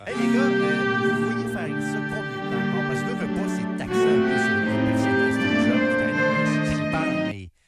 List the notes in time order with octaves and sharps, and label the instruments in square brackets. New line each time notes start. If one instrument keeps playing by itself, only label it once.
[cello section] C3 G3 A#3 G4
A#2 A3 D4
D3 A3 D4 G4
D3 G3 A#3 D4
F#3 A3 D4
A#2 A3 C4 F#4
G4
A2 A3 C4 D#4
G4
A#2 A3 D4 D5
C5
D#3 A3 D4 C5
D#5
F#3 C4 D#4